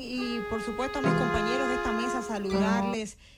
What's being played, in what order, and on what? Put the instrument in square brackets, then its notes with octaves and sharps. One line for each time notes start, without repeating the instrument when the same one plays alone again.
[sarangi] G#4
[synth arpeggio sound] C3 E3 G#3 [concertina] F4
[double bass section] G3 [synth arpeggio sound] D6 B6 D7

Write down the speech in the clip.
Y por supuesto a mis compañeros de esta mesa saludarles.